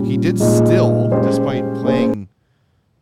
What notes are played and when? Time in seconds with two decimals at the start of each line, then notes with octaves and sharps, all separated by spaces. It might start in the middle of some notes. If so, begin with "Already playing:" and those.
Already playing: A#2 G3 C#4 G4
0.40 A#2 G#3 D#4
1.12 G#3 C#4 G4 C5
1.84 A#3 C#4 G#4 C5